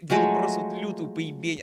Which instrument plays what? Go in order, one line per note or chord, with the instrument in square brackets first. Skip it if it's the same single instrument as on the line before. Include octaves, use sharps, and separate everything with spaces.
[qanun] F3 F#3 G#3 A3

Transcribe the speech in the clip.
делаю просто вот лютую поебень,